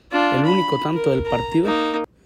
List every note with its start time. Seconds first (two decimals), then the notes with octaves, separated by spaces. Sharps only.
0.12 D4 F4
0.45 B5
0.93 A#4
1.27 A#5
1.64 A#3 D#4